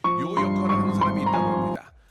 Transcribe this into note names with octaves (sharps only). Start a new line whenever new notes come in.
F3 C#6
G2 C6
G#1 C#6
G#1 C6
A#5
F3 G#5